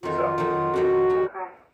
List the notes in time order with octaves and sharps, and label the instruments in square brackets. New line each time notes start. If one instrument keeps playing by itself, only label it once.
[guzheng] F2 D#3 F#3 [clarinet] F4
[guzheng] F2 D#3 F#3
[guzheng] F2 D#3 F#3 [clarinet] F#4
[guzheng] D#3 F#3